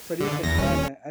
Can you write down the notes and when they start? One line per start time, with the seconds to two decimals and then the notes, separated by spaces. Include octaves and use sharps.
0.20 D3
0.43 E2 A#6
0.58 D#1 C#4